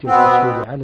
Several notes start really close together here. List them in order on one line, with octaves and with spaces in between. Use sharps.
C4 B3 B2